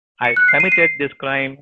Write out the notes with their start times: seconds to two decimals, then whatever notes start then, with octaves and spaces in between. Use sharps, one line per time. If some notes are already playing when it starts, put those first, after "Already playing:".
0.25 C#7
0.36 F#6
0.48 C7
0.60 D#7
0.72 C7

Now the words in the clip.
I committed this crime.